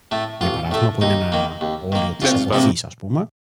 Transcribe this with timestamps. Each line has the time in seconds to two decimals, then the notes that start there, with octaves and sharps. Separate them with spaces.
0.11 A2 A3
0.41 A1 F4
0.71 A2 A3
1.01 D#2 D#4
1.32 D#3 A#3
1.61 D#2
1.92 D#3 A#3
2.22 C2 F4
2.53 C3 F3 A#3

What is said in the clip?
για παράδειγμα, που είναι ένα όριο της εποχής, ας πούμε.